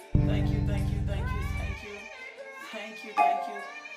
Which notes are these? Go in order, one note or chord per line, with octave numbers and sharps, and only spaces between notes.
E1 B1 G2 D3
F5 F#5 G#5 D6